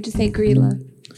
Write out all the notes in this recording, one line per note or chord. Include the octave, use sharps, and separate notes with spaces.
G2
G#2
G2
C3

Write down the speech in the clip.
just say gorilla.